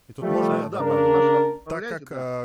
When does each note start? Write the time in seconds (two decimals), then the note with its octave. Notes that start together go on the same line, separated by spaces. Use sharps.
0.22 F3 G3 A3
0.79 C#3 A#3 D4 A#4